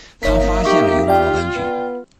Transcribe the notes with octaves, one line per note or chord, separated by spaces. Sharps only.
G1 A#3 D#4 C#5 E5 B6
G4 C#6
F4 G4 D5 G5
B3